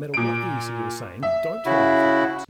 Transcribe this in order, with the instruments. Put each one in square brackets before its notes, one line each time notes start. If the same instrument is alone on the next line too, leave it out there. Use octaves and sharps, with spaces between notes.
[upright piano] A#2 D7
E5
[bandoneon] C#3 E4 F#4